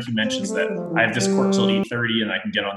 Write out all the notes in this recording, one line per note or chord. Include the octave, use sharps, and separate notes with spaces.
C4
G3
A3
G3
F3
E3
G3